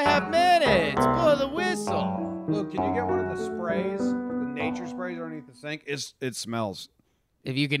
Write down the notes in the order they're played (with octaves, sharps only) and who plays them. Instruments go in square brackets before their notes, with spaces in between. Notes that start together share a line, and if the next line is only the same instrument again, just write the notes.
[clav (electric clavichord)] F#2 F#3 [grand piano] G#3
[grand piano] C4
[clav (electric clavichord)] C#2 C#3 [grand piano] G#3
[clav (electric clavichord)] C2 C3 [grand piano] B3
[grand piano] D#3
G#3
[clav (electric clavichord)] G2 [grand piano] F#3
[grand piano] E4
D#3
[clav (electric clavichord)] F#2 [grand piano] C#4
[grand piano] F#4
A3
G3
B3
B3
[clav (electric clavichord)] G2 [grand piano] B3